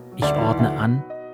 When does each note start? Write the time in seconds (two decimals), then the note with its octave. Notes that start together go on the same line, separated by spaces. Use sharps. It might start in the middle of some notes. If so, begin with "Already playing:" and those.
0.22 D2 D5
0.41 E3
0.60 D2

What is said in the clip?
ich ordne an.